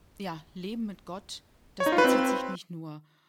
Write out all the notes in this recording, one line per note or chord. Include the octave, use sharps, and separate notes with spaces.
C#5
D#4
F4
B4
C4